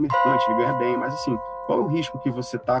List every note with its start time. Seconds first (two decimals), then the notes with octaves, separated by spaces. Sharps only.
0.10 C5 F5 B5 C6